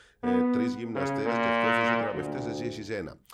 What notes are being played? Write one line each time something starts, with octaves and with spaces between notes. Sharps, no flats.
B3
C#3
A#2
D2